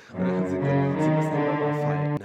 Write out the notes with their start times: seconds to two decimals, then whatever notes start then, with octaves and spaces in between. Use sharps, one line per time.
0.13 F#2
0.60 C#3
0.94 D#3
1.32 D3
1.84 D3